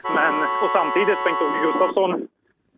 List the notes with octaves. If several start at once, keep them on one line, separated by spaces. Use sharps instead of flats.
F#4 A4 C#5 B5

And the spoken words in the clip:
Men, och samtidigt, Bengt-Åke Gustafsson